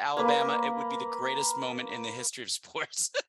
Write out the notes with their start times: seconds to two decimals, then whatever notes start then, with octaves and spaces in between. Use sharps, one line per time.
0.17 A#3 B4